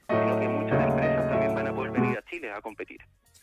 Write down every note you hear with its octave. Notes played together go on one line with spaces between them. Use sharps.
A2 F#3 A3 D#5
D#5
D#2 C#3 F#3 A3 D#5
D#5
A2 F#3 A3 E5
B2 G#3